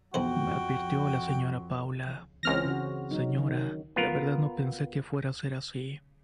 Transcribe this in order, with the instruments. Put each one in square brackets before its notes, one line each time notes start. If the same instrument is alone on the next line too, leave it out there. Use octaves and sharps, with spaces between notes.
[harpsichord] B1 E4 C5 [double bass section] F2 [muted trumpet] F#4 [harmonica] G5
[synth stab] C#2 F6 A#6 [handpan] E3 C4 C#4
[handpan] C#3 F#4
F#3 D#4
D#3
[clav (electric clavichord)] B3 F4 A#4